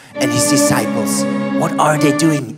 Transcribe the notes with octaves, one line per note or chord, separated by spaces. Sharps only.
C#3 G#3 B3 D4 D5
C#4 C#5
D4 D5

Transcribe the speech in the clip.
and his disciples what are they doing?